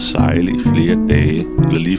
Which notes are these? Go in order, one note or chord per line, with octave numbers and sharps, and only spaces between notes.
F#2 C#3 B3
C4
B3
G2 D3 A#3
A3
E2 C3
C#3 E3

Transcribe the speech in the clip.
sejle i flere dage eller lige